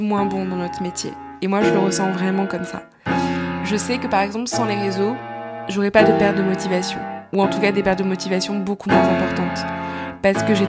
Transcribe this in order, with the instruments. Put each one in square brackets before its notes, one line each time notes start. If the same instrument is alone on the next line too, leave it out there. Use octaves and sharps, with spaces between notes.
[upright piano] E2 C#3 G3
E3 A#3 C#4 F4
F2 C#3 F3 C#4
A#2 A3 E4
G2 E3 A#3 E4 G4
C#3 F3 C#4 E4
F2 C#3 F3 A3 C#4
A2 E3 A3 C#4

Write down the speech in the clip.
moins bon dans notre métier. Et moi, je le ressens vraiment comme ça. Je sais que par exemple, sans les réseaux, j'aurais pas de perte de motivation. Ou en tout cas des pertes de motivation beaucoup moins importantes. Parce que j'ai